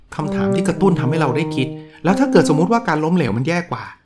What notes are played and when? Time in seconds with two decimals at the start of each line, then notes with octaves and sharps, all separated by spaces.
0.21 G3
0.74 D#3
2.09 C4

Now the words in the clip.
คำถามที่กระตุ้นทำให้เราได้คิดแล้วถ้าเกิดสมมุติว่าการล้มเหลวมันแย่กว่า